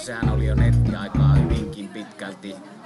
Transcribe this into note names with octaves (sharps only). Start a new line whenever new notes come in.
C2
A#1
G#3
C#2
E2
D#3